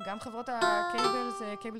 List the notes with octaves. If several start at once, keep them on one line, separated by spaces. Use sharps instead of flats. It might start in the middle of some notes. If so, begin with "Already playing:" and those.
Already playing: E5
F4
A4
G4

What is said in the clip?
גם חברות הקייבל, זה קייבל